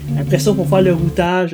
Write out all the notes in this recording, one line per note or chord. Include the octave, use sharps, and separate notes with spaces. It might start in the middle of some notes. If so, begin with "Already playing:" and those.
Already playing: D2
D3 A#3
D3 C4
D2 C4
D4
D3
C4
D2 F3
D2 D3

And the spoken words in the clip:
Après ça, il faut faire le routage